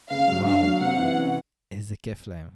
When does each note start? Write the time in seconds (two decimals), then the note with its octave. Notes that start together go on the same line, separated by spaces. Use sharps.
0.10 C#3 F5
0.28 F#3
0.45 D4 F5
0.63 F#3
0.81 C3 F#5
0.98 E3
1.15 C#4